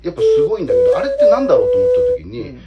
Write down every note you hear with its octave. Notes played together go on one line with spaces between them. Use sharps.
A4
B4
C#5
D5
C#5
B4